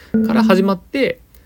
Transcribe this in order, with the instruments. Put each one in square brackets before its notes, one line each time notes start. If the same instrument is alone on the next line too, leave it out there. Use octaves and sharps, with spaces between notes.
[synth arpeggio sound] A3